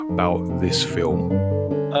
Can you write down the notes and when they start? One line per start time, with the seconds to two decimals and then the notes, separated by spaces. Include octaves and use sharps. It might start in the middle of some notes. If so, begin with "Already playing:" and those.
Already playing: D#4
0.09 F2
0.30 F2
0.50 C3
0.70 D#3
0.89 C3
1.10 F2
1.30 G2 D4
1.51 D3
1.71 D3 C#4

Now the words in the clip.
about this film? I,